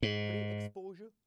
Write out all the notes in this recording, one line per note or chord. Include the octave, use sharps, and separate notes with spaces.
G#2